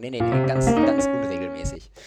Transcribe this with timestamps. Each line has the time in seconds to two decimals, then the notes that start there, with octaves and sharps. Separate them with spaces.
0.20 A#2
0.32 C3
0.44 C3
0.55 C3
0.67 A#3
0.77 D#4
0.83 C#4
0.98 C#4